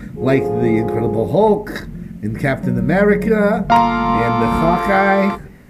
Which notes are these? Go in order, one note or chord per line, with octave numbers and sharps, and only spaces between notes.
D3 F3 F4 G#4
F#3
A#3 F4 A4 F5 A#5 C6 D6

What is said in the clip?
like the Incredible Hulk and Captain America and the Hawkeye,